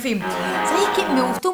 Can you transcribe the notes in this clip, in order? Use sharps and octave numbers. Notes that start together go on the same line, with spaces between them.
F#2
F2
F#2
G#2
A#2
G#2
F#2